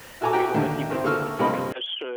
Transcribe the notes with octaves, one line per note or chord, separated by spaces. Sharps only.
E4 F#4 A4 G#5 A#5 D6
E4 F#4 G4 E5 G5 A#5
D#2 D3 A#3 D4 D#4
D#3 C4 E4
D3 A#3 A4 C#6 E6 F6
G2 C3 F3 A#3 D#5 B5